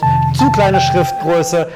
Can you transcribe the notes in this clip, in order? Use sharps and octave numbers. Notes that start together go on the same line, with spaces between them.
F2 C3 D#3 A5
A5
G5